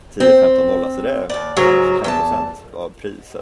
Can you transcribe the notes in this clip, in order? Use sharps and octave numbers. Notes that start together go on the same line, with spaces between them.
C4
D#2 D5
G#2 C#3 F#3 A#4
E2 F4 A5